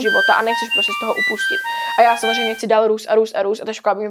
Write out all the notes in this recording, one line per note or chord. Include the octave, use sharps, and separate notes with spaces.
G6
A#5
F7
D6
B6
G6
A#5
G#5
G5